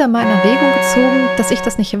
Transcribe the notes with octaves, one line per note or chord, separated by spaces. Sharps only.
F#3 C#5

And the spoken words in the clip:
einmal in Erwägung gezogen, dass ich das nicht